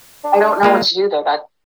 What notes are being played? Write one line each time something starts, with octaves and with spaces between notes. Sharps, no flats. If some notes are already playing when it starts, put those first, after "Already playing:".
D4
G#3 A#3 F4